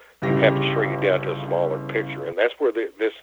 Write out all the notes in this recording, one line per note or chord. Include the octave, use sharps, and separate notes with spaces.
G1 A2 C#3 G4 A#6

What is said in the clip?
you have to shrink it down to a smaller picture, and that's where the, this